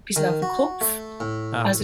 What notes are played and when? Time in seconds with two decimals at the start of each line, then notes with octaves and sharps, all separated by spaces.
0.16 D#3
0.42 F#4
0.81 A3
1.20 A2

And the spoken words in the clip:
bisschen auf den Kopf. Ah, also okay.